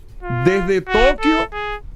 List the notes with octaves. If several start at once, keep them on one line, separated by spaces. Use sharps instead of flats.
F4
F#4
A4
G#4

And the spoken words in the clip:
desde Tokio